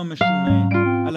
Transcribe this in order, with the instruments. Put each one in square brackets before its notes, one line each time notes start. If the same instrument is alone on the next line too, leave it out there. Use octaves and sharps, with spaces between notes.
[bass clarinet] F#3 [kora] F5
[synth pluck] G#2 C#4
[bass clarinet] G3 [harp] F4 D7
[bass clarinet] C4